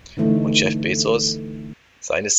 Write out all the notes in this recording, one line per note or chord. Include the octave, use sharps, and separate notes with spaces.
D3 E3 A3 D#4